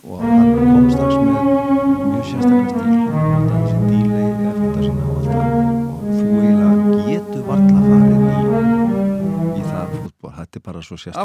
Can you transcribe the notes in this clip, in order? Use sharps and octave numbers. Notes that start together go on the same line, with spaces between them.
D#2 C#3 A#3
B3
C#4
G1 G2
B3
A#3
A#1 G#2 D#3
E3
G#3
D#2 C#3
A#3
G1 G2 G#3
D#2 C#3 G3
G#3
G#3
A#3
G1 G2 G3
E3
D#3